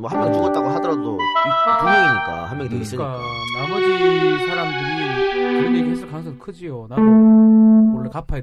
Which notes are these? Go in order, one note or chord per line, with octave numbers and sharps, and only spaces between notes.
D4 G4
B5
E5
A#3
G5
C#6
F#4
F#5
G#5
G4
B3
A3